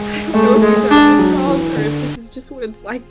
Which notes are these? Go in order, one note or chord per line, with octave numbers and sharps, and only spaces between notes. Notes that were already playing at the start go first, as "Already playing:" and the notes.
Already playing: G#3
G#3 A3
A3
G#3
G#3
D4
G#3
F#3
E3
D3